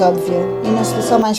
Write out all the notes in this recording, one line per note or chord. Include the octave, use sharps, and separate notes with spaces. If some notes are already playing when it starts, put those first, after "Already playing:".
Already playing: F2 C#3 E3 G4
E2 B2 F#3
E2 B2 F#3 F#4
F4
E4
A#2 G3